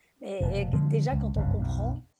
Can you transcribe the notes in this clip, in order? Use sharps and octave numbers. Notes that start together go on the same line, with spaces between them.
F1 B2
D3 F3 G#3 C4
C#2
F#1 C2 G2 C#3
B1 F2